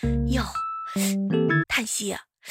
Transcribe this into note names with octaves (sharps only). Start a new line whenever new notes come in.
C2 C#3 A#3
E6
G3
E3 A#3 C4 G4 A4
D3 D#3 E4 E6 G#6 A6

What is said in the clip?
：“哟，叹息，